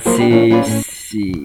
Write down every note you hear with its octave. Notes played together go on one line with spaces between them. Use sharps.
F3 F#3 A#3 A#4 C5
B3 D4 G4 B4
E3 A#3 C#4 D4
F#3 C#4 E4 F4 B4 D5
A2 C#4